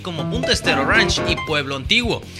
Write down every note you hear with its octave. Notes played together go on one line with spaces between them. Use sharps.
E3
E5
C2 F#2 D3 B3 E4 G5
E3 G3 F4
B2 D#3 F3 G#3
C6